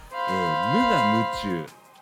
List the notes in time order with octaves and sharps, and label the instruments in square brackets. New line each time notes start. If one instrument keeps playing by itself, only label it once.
[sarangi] C5 [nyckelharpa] F5 B5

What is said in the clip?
えー、無我夢中。